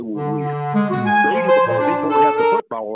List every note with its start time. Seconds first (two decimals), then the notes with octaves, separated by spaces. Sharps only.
0.15 D3
0.37 D3
0.74 G#3
0.90 F#4
1.05 G#5
1.32 F3
1.48 C5
1.66 A#2
1.78 D4
2.09 A4
2.37 A#4